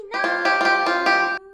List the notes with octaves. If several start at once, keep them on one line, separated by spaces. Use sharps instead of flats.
G4
F3 F4
F3 G4
F4
F3 G4
C#4 F4
F3 G4